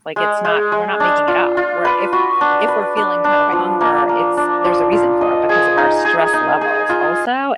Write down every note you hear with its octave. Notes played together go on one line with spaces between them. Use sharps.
G#3
G#3
G#3
D4
F4
F4
B4
F#4
D4
B4
D4
D4
F3
A#3
A#3
D4
F3
F4
D#5
G#4
D#4
G#4
D#4
G#4
F4